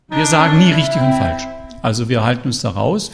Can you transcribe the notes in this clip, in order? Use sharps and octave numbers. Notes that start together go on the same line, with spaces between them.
D4 D#4
C#4
E4
C4